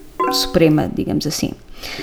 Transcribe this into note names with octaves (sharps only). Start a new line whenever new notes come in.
C#4 F#4 B4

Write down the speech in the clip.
suprema, digamos assim.